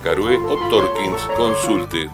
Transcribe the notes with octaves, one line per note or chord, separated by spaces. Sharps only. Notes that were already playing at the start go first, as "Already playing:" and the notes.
A4
F4
A4
C6
F4 B5
C#5 C6
A4 A#5
A4 C#6
C#5 A#5
C#5 C6
F4 C#6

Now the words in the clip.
Carué o Torkins. Consulte